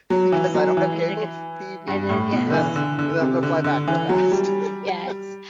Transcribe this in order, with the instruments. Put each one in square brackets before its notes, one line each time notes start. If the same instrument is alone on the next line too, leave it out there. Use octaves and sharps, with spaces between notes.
[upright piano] F#3
E3
F#3
E3
G2
A2
B2
D3
E3
D3
D3
C3
D3
D3
E3
F#3
G3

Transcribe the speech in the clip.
because I don't have And cable TV. And then and then, yes, and then I'm gonna fly back real fast. yes.